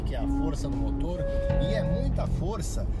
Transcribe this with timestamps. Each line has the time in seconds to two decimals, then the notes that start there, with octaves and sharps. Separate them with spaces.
0.18 C#4
0.59 C#4
1.15 C#5
1.49 F1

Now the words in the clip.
que é a força do motor e é muita força